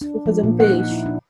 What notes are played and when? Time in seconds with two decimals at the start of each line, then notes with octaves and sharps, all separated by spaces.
0.01 D4
0.26 F3
0.43 A#2
0.60 F#5
0.73 D#4
0.91 E4
1.06 D4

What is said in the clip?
se for fazer um peixe.